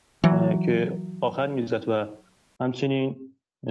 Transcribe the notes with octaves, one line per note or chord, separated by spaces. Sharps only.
E3 F#3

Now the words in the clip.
که آخر می‌زد و همچنین